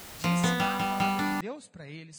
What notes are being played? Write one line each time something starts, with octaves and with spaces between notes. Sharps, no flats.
F3
B3
G3
G3
G3
D4